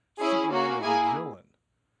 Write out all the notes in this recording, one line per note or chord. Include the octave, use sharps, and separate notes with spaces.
C#4 E4 G#4
A#3 C#4 F#4
A#3 E4 G#4 G#5